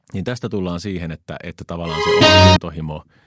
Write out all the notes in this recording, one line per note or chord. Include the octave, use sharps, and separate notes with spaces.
G#4 B5 C6
F#2 D#4 D#5